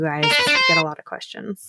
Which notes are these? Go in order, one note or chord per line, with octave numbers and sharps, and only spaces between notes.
A#4
D4
B4
D4
C5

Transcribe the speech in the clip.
guys get a lot of questions?